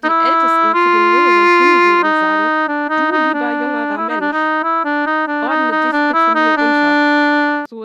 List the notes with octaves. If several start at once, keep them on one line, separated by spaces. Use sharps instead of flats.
D#4
E4
F4
D#4
D4
D#4
D#4
D4
E4
D#4
D4
D#4
E4
D4
D#4
D4
D#4
D#4
D4
E4
D#4
D4